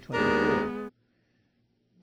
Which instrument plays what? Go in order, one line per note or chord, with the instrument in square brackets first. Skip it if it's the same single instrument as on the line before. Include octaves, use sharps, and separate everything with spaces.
[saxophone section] D#2 D4 A#4 [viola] G#3 B3